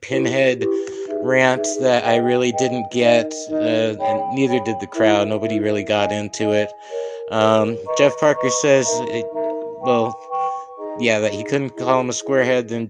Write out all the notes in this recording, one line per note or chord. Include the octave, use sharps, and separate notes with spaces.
E4 G4 B4
E4 G4 B4
D#4 G#4 B4 E5
D#4 G#4 B4 E5
G#4 B4 D#5 G5
G#4 B4 D#5 G5
D#4 A#4 D#5
D#4 A#4 D#5
G#4 C#5 G5 B5
G#4 C#5 G5 B5
E4 A#4 E5
E4 A#4 E5
G#4 D#5 G#5
G#4 D#5 G#5
G4 A#4 C#5
G4 A#4 C#5
B4 D#5 A#5 C#6
B4 D#5 A#5 C#6
D#4 A#4 E5 A#5
D#4 A#4 E5 A#5
B4 G5 C#6
B4 G5 C#6
D#4 G#4 D#5 A#5
D#4 G#4 D#5 A#5
E4 G#4 D#5
E4 G#4 D#5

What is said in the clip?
pinhead rant that I really didn't get, uh, and neither did the crowd. Nobody really got into it. Um, Jeff Parker says, well, yeah, that he couldn't call him a squarehead. Then